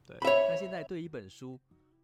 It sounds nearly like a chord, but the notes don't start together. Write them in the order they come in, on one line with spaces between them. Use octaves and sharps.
B5 E5 C#5